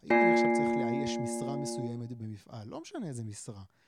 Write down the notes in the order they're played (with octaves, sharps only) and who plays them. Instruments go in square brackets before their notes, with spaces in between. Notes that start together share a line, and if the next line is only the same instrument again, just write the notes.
[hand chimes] A#3 F4 D5 G#5 C7